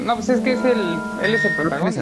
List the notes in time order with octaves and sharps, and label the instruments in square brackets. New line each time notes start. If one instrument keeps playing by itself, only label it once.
[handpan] G3 A3 B3
G#3 E4 A#4
[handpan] D#3 [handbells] A#6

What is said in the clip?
No, pues es que es el, él es el No tienes protagonista.